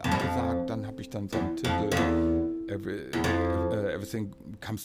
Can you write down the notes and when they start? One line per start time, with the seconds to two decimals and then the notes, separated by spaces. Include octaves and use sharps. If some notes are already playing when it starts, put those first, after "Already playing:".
0.04 F2
0.12 G2
0.20 F2
1.32 E2
1.64 F2
1.92 F2
1.97 E2
3.13 E2
3.24 F2